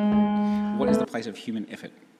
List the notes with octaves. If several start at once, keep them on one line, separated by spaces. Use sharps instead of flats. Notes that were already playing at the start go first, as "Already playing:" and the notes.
Already playing: G#3
G#3
B3
A3